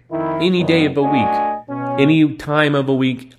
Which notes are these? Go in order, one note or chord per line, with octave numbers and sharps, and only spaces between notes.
F2 D#3 E4
F#2 A#2 D#3 B3
A3 D4 F#4 D#5 G#5
B2 C#4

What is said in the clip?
any day of the week, any time of the week.